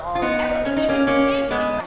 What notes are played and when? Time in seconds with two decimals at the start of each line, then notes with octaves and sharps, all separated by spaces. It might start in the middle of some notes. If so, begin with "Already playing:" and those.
0.15 F4
0.22 B3 D#4
0.65 C#4
0.77 D#4
0.89 A#3 C#4
1.07 A#3 C#4
1.51 G#3 B3